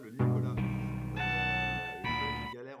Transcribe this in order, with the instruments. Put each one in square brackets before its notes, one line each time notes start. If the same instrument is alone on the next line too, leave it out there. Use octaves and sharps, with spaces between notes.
[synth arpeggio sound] G2 B2 G#3
[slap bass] B1 D#3 G3
[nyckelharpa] F#5 A5
[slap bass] D2 A#2 [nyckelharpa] B5